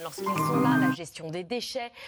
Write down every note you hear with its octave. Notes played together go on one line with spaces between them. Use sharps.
G3
C6
D#3 D6
C3 D#6
G6